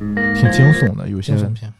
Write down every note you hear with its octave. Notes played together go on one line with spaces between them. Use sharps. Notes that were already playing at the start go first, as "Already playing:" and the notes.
Already playing: G#2
A#3 A#6
F3 G#6